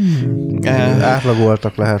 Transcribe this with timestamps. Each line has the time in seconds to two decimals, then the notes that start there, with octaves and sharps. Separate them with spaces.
0.21 C#3 E3
0.50 G#2
0.65 D3
0.79 G#3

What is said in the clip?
Eh, Átlagoltak lehet.